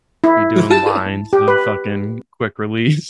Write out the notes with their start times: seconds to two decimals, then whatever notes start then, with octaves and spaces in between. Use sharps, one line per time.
0.24 E4
0.71 A5
1.33 G4
1.48 B4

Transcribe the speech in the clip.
Be doing lines of fucking quick release.